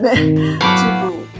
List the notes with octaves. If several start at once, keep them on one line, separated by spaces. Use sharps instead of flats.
G2 B2 D#3 C4
A2 F#3 B3 F#4 F5 B5 D6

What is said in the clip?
Né? Tipo,